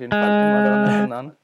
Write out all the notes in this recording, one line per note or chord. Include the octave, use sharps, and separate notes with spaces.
G#3